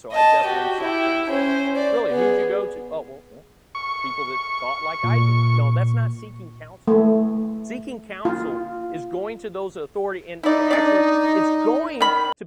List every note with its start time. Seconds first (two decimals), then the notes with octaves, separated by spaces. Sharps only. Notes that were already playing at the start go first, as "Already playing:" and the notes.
0.12 D#5 A5
0.44 F#4 G4
0.80 E4 G4
1.30 C#4 C5
1.76 D5
2.10 B3 G#4
3.75 C#6
5.04 A#2
6.87 A3
8.25 F4
10.43 D#4 E4 D5
10.71 D4 D5
12.01 D#3 B5